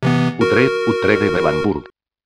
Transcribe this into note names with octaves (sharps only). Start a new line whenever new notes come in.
C3 E3 B3
F#4 A#4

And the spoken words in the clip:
Utred, Utred de Bevanburg.